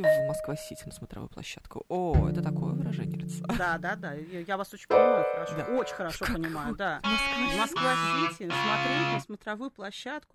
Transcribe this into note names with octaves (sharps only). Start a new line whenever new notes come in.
D#5
D3 F3
A4 B4 C5 D5 D#5 F#5
C#4
E3
C#3 F4